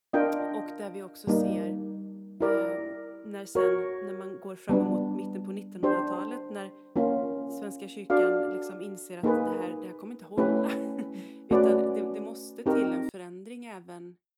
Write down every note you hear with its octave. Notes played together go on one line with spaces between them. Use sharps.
D4 F4 A#4 D#5 G5
G3 A#3 D#4
E4 G4 A#4 D5
F#4 A#4 C#5
G3 B3 D4
D4 G4 C5
A#3 C#4 F4
D4 F#4 A4 D5 F5
A#3 D#4 G#4 B4
A3 C#4 E4 G4 B4
A3 C#4 F#4 B4 D5
C4 D#4 G4 A#4